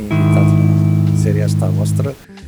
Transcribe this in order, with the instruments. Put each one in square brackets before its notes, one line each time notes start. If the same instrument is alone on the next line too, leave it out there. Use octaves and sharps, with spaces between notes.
[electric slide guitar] G#2 D#3 E4